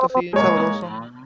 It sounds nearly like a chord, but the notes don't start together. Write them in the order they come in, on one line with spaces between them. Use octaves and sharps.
G#3 C#5 A#3